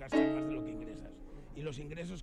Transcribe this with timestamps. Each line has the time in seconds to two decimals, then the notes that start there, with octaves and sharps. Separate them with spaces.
0.12 C#4 D#4 A4 E5